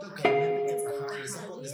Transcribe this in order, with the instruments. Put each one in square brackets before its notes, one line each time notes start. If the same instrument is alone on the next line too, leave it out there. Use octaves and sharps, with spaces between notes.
[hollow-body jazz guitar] G#4 F5